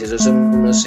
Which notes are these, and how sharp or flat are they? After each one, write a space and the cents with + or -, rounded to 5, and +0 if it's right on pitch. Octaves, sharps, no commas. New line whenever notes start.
A3 -20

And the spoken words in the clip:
esos son unos